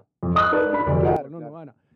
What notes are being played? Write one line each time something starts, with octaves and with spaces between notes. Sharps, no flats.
F2
D#5 D#6 F6 F#6
D#4 A#4 B4 D5 A5
D4 B5
F1 D2 D5
F4 G#4 A#4 D#5 F#5